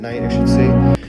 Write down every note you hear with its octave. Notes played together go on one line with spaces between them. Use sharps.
C2 B2 F#3 A#3 C#4